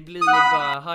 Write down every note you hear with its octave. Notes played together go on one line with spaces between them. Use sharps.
D#6
F#5
B5